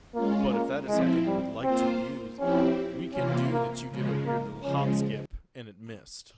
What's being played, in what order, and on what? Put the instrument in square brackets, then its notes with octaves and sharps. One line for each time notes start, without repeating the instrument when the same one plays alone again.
[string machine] G#3 C#4 F4 [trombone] A#3
[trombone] A#3
[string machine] F3 C4 E4 [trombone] G#3
[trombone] G3
[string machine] A#3 F4 C5 [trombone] C4
[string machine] F3 C4 E4 G4 [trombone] C#4
[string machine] C3 E3 A#3 F4 [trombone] C#4
[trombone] A#3
[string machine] C#3 F3 G#3
[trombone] A#3
[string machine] C#3 F3 G#3 [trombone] C#4